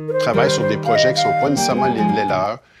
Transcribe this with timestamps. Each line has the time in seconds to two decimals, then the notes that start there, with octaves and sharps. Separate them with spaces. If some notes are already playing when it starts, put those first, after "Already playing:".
Already playing: D#3
0.08 A#4
0.13 C5
0.33 D#3 G3 A#4
0.47 C5
0.61 C5
0.86 F5
0.95 D#5
1.16 F5
1.46 C4
1.57 G3 A#3 G5
1.70 G#3 C4
1.78 G#5
1.84 G3 A#3
1.98 F3 G#3 G#5
2.08 G3 A#3
2.28 A#2 D3